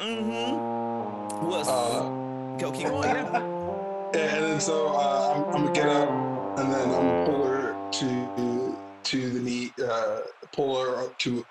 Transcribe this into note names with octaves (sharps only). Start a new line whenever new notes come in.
A#2
G#2
C3
D3
F3
G3
G#3
G3
G3
F3
D3
C3
G2
F2
G2